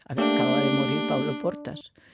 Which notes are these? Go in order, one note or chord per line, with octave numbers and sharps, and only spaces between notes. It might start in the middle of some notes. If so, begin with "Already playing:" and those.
A3 A#3 D4 G4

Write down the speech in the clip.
Acababa de morir Paulo Portas